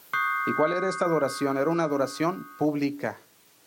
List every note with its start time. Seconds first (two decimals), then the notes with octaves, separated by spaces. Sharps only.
0.13 C#6 D#6 F#6 G6 C7